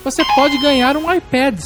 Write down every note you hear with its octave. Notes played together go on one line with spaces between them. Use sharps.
C6
G#5
C6